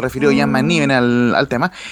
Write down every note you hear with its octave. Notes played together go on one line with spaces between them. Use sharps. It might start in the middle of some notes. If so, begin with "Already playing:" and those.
A3 B3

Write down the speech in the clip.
refirió Jan Maniven al, al tema,